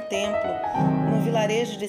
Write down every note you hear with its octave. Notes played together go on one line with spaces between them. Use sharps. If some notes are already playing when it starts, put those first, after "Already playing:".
Already playing: D#5
E5
D#5
E5
F#5
G#5
C3 D#3 F#3 G5